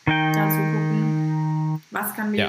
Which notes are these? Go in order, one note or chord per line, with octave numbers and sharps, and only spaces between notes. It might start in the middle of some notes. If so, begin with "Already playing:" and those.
D#3 D#4 G5